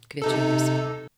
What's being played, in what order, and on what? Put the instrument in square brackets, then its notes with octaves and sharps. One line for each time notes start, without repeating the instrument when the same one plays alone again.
[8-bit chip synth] C3 D#4 A4